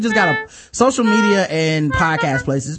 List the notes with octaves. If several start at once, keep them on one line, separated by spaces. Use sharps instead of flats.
A4
A#4
C5
B4
A#4
B4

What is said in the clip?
just got a social media and podcast places.